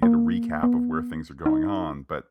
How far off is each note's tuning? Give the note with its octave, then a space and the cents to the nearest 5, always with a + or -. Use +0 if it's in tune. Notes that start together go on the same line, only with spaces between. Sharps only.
A#3 +0
B3 -25
D#4 +10